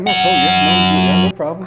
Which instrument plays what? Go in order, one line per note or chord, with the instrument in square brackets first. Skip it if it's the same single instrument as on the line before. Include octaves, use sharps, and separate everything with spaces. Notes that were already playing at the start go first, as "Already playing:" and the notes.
[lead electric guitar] F#2 F#5